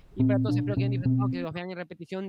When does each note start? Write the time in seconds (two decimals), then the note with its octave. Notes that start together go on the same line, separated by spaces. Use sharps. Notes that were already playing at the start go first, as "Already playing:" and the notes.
0.19 A#2 C4
0.48 B2 D4
0.77 B2 C#4
1.05 B2 C4